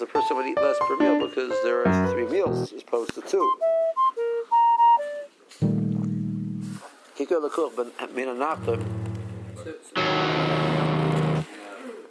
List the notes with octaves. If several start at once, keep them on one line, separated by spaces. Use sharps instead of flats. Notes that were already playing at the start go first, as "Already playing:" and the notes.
A5
D5
C6
D4
F7
C5
F#2
B4
E1
C6
E5
C6
A#4
A#5
A#5
D5
A#2 D#3 G3 A3
F#2 A2
D#2 F#3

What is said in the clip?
a person would eat less per meal because there are three meals as opposed to two. Kikar Lakuch Ben Mina Nachtam. So, so now, how, how can we don't have